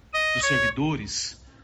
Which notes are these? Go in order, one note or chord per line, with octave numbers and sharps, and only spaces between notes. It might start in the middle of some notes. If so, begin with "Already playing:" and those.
D#5
C#5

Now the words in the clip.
dos servidores